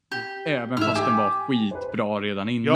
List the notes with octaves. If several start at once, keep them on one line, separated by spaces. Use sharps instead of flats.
G4
G#2 E3 A3 E5 F6
G4 G5 G#5
B4 C5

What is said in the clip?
Mm. Även fast den var skitbra redan innan.